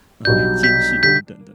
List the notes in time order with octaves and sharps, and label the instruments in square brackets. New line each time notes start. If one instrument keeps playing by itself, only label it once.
[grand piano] B1 B2 G3 D4 [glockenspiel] G6
[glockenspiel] G6 B6
[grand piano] D3 G3 [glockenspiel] G6 B6